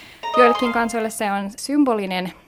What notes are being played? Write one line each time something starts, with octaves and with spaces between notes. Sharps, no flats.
A#5
D#5
G#5
C6
F5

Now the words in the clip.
joillekin kansoille se on symbolinen